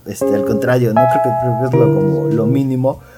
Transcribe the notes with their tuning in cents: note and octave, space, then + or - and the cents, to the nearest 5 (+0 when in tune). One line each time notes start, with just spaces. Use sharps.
C#4 +0 G#4 -30 C5 +45
E5 +0 G#5 +15
D3 +0 E4 +0 A#4 +30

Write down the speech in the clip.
Este, al contrario, ¿no? Creo que, creo que es lo, como lo mínimo